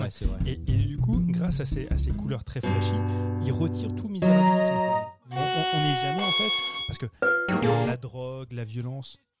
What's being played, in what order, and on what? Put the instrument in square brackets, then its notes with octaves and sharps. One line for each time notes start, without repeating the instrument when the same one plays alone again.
[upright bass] A#3
E2
G#2
D4
B2
F3
C#3
D#4
C#2
G#3
[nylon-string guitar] G2 B2
[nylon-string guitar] F#3 [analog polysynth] D#5 A#5
[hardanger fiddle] F#4
C#6
[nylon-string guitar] F4 [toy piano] B4
[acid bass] F#3 [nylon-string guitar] A#3 D#4 G4
[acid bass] A#2 [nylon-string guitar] D3 G#4 A4 [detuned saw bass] A#3